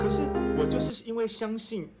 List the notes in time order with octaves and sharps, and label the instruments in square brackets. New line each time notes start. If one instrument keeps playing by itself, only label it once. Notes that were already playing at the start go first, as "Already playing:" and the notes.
Already playing: [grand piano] C#2 G4 A#4
C#2
C3 F4 G#4
D#3
D#4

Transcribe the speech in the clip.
可是我就是因为相信。